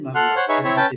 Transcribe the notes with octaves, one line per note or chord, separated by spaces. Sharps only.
A4 F#5 C6 F6 F#6
C5 C#5 F#5
D#4 G#4 B4 C#5 E5 C#6
C4 E4 C#5 E5
C#4 B4 G5 A5